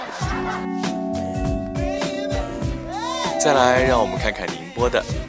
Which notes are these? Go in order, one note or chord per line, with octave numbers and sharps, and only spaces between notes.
G5
F#3 A3 C#4 F#4 F#5
E5
G3 C#4 F#4
D5
C#5
B3 E4
F#5
E5
D5
E5
B3 F#4
F#5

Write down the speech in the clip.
再来，让我们看看宁波的。